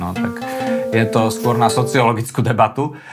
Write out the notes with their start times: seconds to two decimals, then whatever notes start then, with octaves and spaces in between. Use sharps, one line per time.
0.16 A#3
0.42 C4
0.60 C4
0.67 A#3
0.93 A3
1.18 A#3
1.44 A3
1.69 G3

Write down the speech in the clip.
No, tak je to skôr na sociologickú debatu.